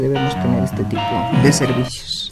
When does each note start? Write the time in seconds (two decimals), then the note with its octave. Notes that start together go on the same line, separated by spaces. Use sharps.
0.15 A#4 F#5
0.31 C#2 F#2
0.73 G#2
0.95 E4 F5 A#5
1.32 E3 G#3 B3 C#4 F#4 B4
1.62 C4 D5 D#5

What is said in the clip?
debemos tener este tipo de servicios.